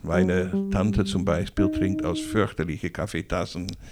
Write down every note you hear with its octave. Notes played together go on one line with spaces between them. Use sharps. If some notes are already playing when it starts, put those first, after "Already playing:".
F#3
G3
D#4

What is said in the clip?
Meine Tante zum Beispiel trinkt aus fürchterlichen Kaffeetassen